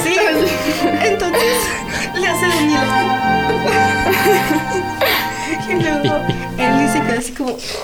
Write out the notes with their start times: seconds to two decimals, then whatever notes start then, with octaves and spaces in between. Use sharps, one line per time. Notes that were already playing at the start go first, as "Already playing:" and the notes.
Already playing: A4
0.28 G2 F3 C4 C5 D#5
0.77 G2 D3 G3 A#3 D5 F5
1.25 D#2 D#3 G3 A#3 A5 C6
1.74 D2 C3 F3 A#3 G5 A#5
2.23 A#2 F3 A#3 A5 C6
2.71 A#2 A3 C4 G5 A#5
3.20 D2 C3 F3 A3 G5 A#5
3.68 G2 D3 A3 C4 G5 A#5
4.17 C3 G3 C4 G5 A#5
4.66 G2 D#3 A#3 G5 A#5
5.14 A#2 A3 C4 G5 A#5
5.63 A2 F3 A3
6.12 A#2 F3 C4
6.60 C3 F3 A3 F5 A5